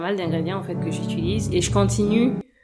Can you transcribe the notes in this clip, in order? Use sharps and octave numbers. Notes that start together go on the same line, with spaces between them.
A2 C#3 F3
A#2 D3 F#3 A3
C#2 G2 C#3
C#2 A#2
D3 E3 F3 G3 G#3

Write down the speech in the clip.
mal d'ingrédients en fait que j'utilise et je continue